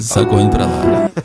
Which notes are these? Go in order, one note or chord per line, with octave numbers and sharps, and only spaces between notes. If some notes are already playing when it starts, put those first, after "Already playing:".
G2 F#4
E3
B2
F#3
G2 E4